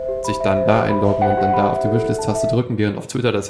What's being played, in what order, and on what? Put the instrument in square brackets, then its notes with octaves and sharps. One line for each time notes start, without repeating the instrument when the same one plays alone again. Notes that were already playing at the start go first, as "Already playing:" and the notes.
Already playing: [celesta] C5 E5
G4
B5
E5
C5
G4
B5
E5
[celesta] C5 [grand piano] F#5
[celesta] G4
B5
E5
A4
E4
A5
E5